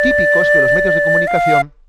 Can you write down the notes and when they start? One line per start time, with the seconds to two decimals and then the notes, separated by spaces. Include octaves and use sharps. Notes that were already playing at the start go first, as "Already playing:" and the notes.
Already playing: D5
1.27 F5